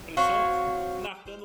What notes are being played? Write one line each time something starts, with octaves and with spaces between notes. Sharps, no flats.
C4 F#4 C#5 F5 C#6